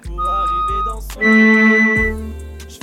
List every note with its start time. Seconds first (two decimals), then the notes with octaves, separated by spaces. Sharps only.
0.18 D#6
1.21 A3 B6